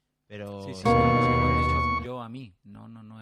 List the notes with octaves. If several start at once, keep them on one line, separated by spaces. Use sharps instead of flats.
D#2 B2 A#3 C#6